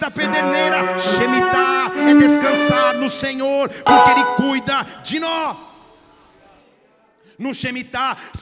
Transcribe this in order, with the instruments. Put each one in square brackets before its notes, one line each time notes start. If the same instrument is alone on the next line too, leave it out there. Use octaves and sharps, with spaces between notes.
[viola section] F#3
F#4
D4
D5
[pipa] G#4 B4 F#5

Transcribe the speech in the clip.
da pederneira. Shemitah é descansar no Senhor, porque Ele cuida de nós no Shemitah,